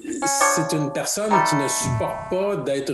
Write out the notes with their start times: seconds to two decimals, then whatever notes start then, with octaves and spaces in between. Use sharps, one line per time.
0.22 C#4
0.41 F3 D4 G4 C#5
1.31 D#3 G3 A3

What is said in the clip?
c'est une personne qui ne supporte pas d'être